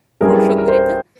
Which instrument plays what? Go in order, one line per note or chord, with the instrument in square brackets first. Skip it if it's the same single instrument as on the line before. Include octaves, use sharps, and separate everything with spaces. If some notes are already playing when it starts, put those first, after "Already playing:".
[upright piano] G2 G3 C#4 E4 G#4 [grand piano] A#4
[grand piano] A#4
C5